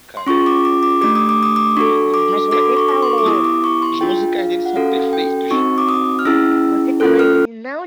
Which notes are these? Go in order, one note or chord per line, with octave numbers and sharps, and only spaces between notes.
C6
C#4 F4 G#4 C#6
D6
D6
D6
A3 D4 G4 D6
D#6
D6
D#6
D6
D4 F#4 A4 C#6
D6
D4 F#4 A4 D6
C#6
D6
C6
C#6
D6
B3 E4 G4 D#6
D6
C#6
C6
D4 F4 G#4 G5
F5
F#5
C#4 F#4 A4 F5
G5
C4 D#4 F#4 C#6
D6
D#6
F6
C#4 E4 G#4 E6
C#4 F4 A4 F#6
F6